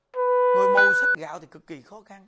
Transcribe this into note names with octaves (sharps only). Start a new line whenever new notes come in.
B4
F#6